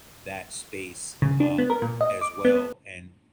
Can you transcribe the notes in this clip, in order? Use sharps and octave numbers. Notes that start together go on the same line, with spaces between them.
C#3
D4
B3
A#4
A#2
D#5
D6
B3